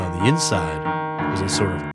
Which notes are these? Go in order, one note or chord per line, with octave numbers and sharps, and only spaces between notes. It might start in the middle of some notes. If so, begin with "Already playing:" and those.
Already playing: D#3
D#3
D#3
D#3
D2
D2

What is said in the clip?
on the inside was a sort of